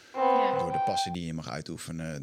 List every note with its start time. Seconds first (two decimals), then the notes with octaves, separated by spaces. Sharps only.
0.16 B3 C4
0.72 G5